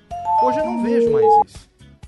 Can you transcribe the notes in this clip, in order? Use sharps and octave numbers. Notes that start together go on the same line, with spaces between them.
F5
A5
D#5
A#3
A#4
A4
G#5